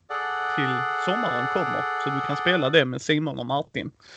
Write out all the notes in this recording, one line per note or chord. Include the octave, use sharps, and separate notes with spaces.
G#4 A4 D5 F#5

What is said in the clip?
till sommaren kommer. Så du kan spela det med Simon och Martin.